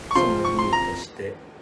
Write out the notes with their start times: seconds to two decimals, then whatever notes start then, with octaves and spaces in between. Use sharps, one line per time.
0.11 C#6
0.15 C3 F3 C4 F4 C6
0.45 C#6
0.59 C6
0.73 A#5